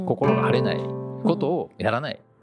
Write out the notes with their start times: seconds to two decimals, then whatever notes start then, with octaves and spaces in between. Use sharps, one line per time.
0.24 C3 G3 A3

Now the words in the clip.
うん心が晴れないことをやらない、